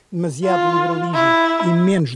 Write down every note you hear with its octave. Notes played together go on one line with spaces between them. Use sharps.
F4
E4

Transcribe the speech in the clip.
demasiado liberalismo e menos